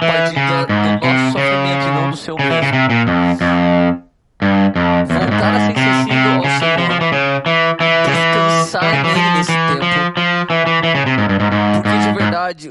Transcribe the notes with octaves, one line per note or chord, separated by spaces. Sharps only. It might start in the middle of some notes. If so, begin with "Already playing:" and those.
E3
C#3
G#2
C3
C#3
C#3
E3
C#3
C3
A#2
F2
F2
G2
F2
E2
F2
A#2
G#2
G#2
C3
C3
C#3
E3
F3
F3
E3
C#3
E3
E3
C#3
E3
E3
C#3
E3
F3
E3
F3
F3
E3
E3
E3
C#3
C3
G#2
G2
G#2
G#2
G#2
G#2